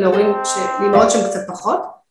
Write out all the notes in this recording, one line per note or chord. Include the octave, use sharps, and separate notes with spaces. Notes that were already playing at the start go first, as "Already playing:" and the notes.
C4 A4 C5 D#5
F#4 D5 F5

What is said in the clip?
להורים, לאמהות שהן קצת פחות.